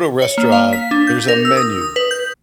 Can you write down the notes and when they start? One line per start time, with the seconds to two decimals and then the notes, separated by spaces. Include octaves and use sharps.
0.22 C#5
0.38 A#3
0.52 F5
0.73 B6
0.91 D4
1.07 G6
1.28 A#4
1.45 E6
1.57 D#6
1.81 D#6
1.96 B4
2.11 G6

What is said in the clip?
to a restaurant, there's a menu.